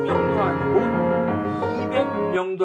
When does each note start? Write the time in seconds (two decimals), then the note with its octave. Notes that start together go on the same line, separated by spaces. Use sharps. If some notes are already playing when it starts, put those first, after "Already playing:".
Already playing: C#3 A#4
0.08 F2 G#4
0.15 A#4
0.27 C#3
0.37 G#4
0.43 C#3
0.60 C#3
0.78 A#3
0.94 F3
1.10 A#3
1.28 G#2
1.44 G#2
1.62 G#2 A#4
1.79 G#2
1.95 C#4 C#5
2.13 G#3